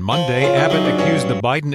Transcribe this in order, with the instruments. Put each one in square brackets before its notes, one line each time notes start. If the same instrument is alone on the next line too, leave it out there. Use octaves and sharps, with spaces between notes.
[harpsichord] F3
[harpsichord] C#3 [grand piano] F4
[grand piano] E4
[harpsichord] F#3 [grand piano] D#4
[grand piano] D4
[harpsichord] G2 [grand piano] C#4